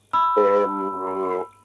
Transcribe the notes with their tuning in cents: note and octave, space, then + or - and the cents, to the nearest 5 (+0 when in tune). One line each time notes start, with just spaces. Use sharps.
B5 +5 E6 +15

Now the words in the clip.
Em,